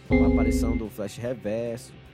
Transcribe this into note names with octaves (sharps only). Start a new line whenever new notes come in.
G1 D2 B3 C4 G#4 C7